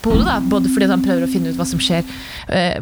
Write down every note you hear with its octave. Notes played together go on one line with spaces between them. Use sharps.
C4 E4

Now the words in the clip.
på hodet. Da. Både fordi han prøver å finne ut hva som skjer, eh,